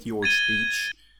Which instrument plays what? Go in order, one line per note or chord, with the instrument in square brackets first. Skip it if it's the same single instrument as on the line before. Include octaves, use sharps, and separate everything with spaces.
[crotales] G#6 A6 D#7 G7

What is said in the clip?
George Beach.